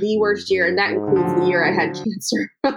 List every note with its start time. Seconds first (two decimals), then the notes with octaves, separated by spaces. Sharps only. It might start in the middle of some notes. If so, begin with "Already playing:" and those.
0.12 F2
0.50 F#2
0.86 G#2
1.07 D3
1.16 F3
1.24 G#2 F#3
1.61 A2